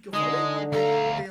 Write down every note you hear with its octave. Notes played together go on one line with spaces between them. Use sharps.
D3 G#3 D#4 D#6
D2 A4 F5 A#5